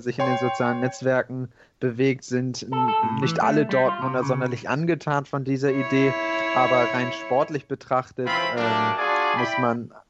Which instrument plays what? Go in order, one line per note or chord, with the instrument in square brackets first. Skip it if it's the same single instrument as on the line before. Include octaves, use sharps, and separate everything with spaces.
[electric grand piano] C#5 G5 C6
[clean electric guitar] A4
A4
A2
E3
A3
G3
F4
C3
C#3
[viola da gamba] E4 C#5
[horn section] E3 C4 C#4 F4 E5 B5
F#3 G3 A3 A#3 D4
D4 F4 F#4 G#4 D5 G#5
E4 D5 G5 B5